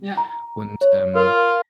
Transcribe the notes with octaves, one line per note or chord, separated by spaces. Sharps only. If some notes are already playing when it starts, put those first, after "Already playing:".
A#5
C#5
F4 A#4